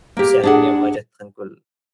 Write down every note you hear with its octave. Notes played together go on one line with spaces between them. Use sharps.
A#3 G4
D4 G#4 F#5